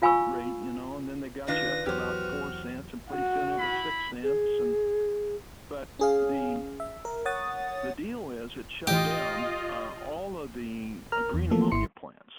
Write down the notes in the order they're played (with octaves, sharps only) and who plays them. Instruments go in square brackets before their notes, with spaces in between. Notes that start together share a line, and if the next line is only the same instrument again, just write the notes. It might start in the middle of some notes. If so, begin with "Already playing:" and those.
[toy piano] F4 F5 G#5 B5 C#6 E6
[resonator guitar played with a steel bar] D#3 D4 F4 [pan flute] B4 [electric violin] A#6
[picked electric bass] E2 F#3 [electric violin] F#4 F6 [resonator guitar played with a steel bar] G4 C5
[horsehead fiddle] F#4
[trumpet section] E4 B5
[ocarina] G#4
[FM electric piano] C#4 G#4 F5
E5
A#4
C#5 F#5 D#6 A6
[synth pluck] A2 E3 [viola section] F4 D#5 [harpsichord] G4
[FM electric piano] A#4 A#5 F6
E2
E3 F3 A3 A#3 A4
G#1 E4 C6 C#7